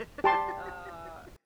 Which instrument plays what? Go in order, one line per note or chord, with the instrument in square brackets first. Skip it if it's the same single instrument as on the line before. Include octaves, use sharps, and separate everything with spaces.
[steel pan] G4 A5 C6